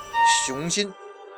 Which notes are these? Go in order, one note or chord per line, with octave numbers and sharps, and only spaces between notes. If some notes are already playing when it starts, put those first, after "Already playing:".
A#5